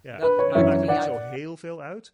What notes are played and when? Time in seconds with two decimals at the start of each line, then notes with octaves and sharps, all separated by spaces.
0.23 B4
0.39 C#5
0.55 F#2 E3 C#5 E5
0.88 D5 F#5